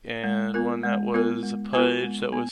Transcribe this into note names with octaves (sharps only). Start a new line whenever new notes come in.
G#3
B3 F4 A#4
G#3
B3 F4 A#4
G#3
B3 F4 A#4
G#3
B3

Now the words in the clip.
and one that was a Pudge that was